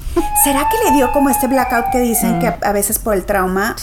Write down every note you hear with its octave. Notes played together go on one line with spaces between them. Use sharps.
G#5
A5
A5
A5
G#5
G#5
G5
F#5
G5
F#5
F5